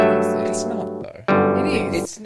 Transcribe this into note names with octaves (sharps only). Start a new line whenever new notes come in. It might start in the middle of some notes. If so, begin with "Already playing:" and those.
Already playing: G2 F#3 A3 E5
G1 F#2 D3 G3